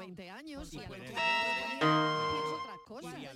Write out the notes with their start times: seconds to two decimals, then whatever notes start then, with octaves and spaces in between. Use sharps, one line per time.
1.15 E5 A#5
1.81 D#3 A#3 C6